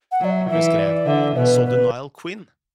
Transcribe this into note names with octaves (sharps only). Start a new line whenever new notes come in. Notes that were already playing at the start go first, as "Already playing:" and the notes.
F#5
F#3 D5
E5
E3 E5
D5
D3 E5
B2 B4
B4